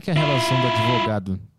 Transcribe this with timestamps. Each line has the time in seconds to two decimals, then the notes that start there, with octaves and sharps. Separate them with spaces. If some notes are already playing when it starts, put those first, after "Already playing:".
0.16 E4 F4